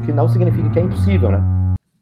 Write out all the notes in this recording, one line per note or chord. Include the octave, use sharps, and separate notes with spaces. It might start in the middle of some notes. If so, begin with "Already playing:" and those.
Already playing: A#2
G2
A2
A#2
G2
F#2